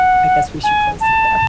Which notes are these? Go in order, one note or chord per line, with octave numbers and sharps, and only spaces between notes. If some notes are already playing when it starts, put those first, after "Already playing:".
Already playing: F#5
G#5
A5